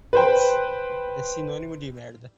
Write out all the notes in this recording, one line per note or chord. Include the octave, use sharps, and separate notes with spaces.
B4 C5 G5